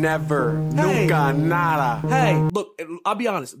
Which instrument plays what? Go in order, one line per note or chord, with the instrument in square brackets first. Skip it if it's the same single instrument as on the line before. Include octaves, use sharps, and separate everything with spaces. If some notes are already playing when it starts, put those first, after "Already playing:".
Already playing: [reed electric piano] D#3
D#3
D#3
C#3
D#3
D#3